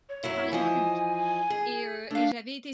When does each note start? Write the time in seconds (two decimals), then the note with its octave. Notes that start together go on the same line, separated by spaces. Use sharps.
0.09 C#5
0.24 F#2 F#3 E4
0.51 E3 F3 D#5 G#5
1.50 G#4
2.11 A3 D4 F5